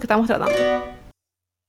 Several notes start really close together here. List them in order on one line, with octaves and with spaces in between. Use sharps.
D5 F4 F#4 B3